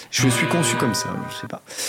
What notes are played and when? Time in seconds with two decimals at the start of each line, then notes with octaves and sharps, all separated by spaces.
0.19 B2
0.29 A#2 G4 B4 D#5 G5
1.14 G4 B4 D#5 G5